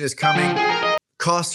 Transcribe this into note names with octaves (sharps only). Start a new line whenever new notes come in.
G5
F3
G#4
A#4
D#5